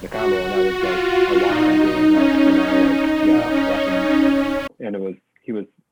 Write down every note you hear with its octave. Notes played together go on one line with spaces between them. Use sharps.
F#4
F4
F4
D#4
C#4
D#4
C#4
C#4